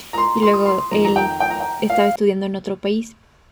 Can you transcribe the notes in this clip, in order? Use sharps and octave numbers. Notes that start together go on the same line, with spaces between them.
A#5
C6
C6
D#6
C6
F2 D#3 A#5
A#5
G5
G5
A#5
G5
F5